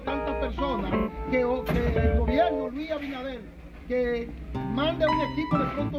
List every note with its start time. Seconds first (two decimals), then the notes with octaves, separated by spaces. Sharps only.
0.07 G#4 A#4 D#5
0.58 F4 B5
0.92 F#3 G3 A3 C5
1.08 A4
1.96 A4 D5 F5 G6
2.28 A4 C5 D#5 A5
4.55 C3
5.07 A#5 B5 B6
5.51 C3 D6 E6
5.78 A2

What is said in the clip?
tantas personas, que, que el gobierno, Luis Abinader, que mande un equipo de pronto